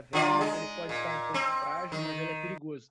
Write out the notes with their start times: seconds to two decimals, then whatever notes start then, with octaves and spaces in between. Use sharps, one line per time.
0.13 D3 F4 D5
0.41 G#3
0.89 A#2
1.34 C4
1.92 D#3